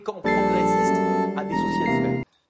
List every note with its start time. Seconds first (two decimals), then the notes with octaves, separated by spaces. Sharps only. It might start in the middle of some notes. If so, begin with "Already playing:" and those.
0.24 A#1 G3 A4 A6 C7
0.85 F#2
1.52 E1 A#5
1.86 C3 A#3 C7